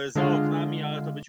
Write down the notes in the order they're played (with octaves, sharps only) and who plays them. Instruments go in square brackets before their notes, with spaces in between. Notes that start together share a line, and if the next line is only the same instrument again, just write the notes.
[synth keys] D3 G#3 F4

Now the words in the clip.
za oknami, ale to być